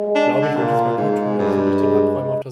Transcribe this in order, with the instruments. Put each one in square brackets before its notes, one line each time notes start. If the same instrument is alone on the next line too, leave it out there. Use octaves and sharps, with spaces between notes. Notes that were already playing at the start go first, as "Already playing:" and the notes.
Already playing: [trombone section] G#3
[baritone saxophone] D4
D3
[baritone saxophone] A#2 [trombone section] A#3
[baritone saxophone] G#2 [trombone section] G#3
[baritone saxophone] G2
[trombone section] G#3